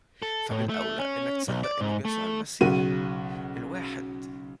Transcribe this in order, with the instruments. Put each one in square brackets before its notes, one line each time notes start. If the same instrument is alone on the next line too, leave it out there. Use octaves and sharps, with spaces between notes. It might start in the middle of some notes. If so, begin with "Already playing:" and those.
[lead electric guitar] A4
A2
A3
C#4
B1
D5
G#2
A3
[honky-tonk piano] B1 C#3 F#4 D#7